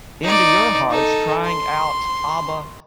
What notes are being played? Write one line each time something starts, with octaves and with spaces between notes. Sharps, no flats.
D#4 D5
D#4 A4
C6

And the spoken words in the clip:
into your hearts, crying out, Abba,